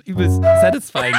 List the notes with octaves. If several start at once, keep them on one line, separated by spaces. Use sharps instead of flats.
F#2
E5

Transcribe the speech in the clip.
übelst satisfying.